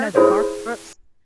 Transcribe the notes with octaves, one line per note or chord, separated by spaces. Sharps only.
E4 G#4 C5 C#5